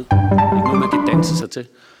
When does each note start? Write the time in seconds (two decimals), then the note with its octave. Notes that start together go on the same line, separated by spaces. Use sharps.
0.11 G2 G5
0.31 G3
0.38 A5
0.52 G3
0.66 C6
0.72 G3 D6
0.83 C6
0.93 D4 B5
1.13 E3